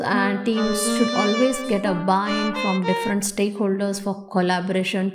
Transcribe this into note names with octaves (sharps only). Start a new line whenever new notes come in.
B3
G#3 D5
A#3
B3
C4
D4
D4 D5
C5
A#4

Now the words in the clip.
and teams should always get a buy in from different stakeholders for collaboration